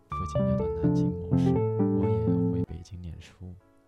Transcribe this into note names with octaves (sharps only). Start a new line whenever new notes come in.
D2 D6
C3 G3 D5
C2 A4
C3 F3 D4
F2
C3 F3 C4
G4
A2 A4
G3 D4 G4
A2 A4
F3 C4